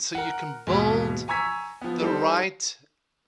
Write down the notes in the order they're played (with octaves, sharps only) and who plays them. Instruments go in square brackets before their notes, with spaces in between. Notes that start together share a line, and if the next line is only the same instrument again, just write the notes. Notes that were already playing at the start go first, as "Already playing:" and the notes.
[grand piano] A#4 F#5
D#2 G#2 B2 E3
G#5 A#5 C#6 E6 G#6 B6
F3 B3
G3 D#4 A4 C5